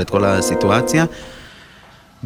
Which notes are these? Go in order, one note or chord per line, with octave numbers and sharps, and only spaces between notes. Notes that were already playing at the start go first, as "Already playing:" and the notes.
A#3 B3 D#4 F4 A#4 C5